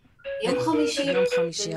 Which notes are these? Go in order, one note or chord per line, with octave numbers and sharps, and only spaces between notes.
C#5
B4
A#4
C#5
C#5
B4
B4